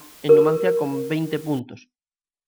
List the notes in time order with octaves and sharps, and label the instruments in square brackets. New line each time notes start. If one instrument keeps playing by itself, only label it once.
[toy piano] A#4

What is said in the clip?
en Numancia con 20 puntos.